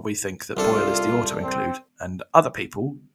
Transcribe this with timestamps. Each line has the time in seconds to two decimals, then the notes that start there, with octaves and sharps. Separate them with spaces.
0.57 C2 D4 F4 A4
1.43 C4